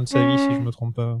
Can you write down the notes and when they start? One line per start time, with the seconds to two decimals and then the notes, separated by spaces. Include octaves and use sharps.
0.13 C#4